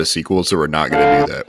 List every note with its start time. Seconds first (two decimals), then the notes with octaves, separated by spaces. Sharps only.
0.92 D3 F5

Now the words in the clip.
a sequel, so we're not going to do that.